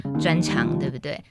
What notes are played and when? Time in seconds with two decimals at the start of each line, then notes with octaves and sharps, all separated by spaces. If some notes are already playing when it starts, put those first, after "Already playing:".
0.05 C#3
0.14 D#2 D#3
0.48 G3
0.55 F3
0.63 D#3
0.70 F3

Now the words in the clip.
专长，嗯、对不对？